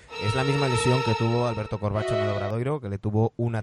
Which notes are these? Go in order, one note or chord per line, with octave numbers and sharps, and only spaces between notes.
A4 A#4 A#5 E6
F#4 D#5 E5